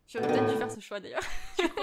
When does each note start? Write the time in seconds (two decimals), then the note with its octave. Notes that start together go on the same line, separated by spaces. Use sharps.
0.18 B2
0.23 D3
0.29 D#3
0.34 A2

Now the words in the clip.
J'aurais peut-être dû faire ce choix d'ailleurs.